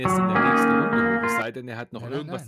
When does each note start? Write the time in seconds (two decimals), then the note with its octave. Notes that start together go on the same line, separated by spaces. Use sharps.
0.05 F#3
0.35 D#3 A#3 C#4 D#4 G#4
0.93 A#3
1.23 F4